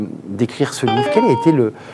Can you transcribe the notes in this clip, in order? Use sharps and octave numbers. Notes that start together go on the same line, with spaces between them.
G4
G#4
D4
A#4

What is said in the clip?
d'écrire ce livre? Quel a été le,